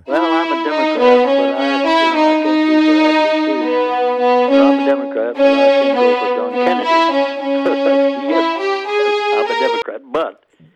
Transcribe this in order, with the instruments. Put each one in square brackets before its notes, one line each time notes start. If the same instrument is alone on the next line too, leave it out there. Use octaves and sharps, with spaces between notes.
[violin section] E4
D#4
B3
C#4
C#4
E4
D#4
D#4
B3
B3
C#4
C#4
B3
B3
E4
C#4
C#4
E4
G4
G#4
A#4